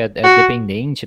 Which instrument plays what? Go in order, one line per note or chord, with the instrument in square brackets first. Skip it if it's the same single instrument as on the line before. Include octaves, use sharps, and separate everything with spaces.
[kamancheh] F#4